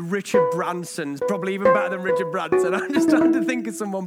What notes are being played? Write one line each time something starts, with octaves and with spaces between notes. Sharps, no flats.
B4
B4
C5
B4
F#4
E4
D#4
E4